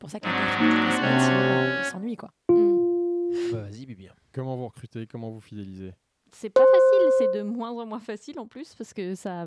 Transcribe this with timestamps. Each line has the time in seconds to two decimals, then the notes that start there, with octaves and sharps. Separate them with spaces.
0.23 G#2 F#3 G#3 C4 D4 F#4
0.59 A#3 D#4
1.02 C3 C#4 C#5
2.49 F4
6.56 C5